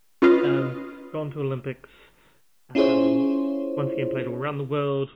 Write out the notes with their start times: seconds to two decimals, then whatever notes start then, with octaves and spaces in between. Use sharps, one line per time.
0.22 C#4 F4 B4 D#5 F5
2.75 C#4 E4 F4 G#4 C5 C#5